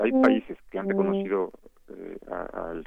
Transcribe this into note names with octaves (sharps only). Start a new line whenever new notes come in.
C4
G3